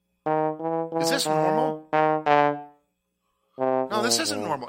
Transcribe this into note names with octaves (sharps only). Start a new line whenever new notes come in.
D#3
E3
E3
D#3
D#3
D3
C3
A#2
G#2